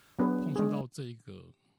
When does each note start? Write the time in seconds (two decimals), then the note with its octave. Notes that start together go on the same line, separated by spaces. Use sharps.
0.19 F#3 B3 D4 G#4 B4
0.56 G#3 D4 G#4